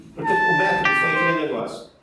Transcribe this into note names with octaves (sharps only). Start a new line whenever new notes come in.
A5
G4
C5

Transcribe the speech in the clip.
Porque o método foi aquele negócio.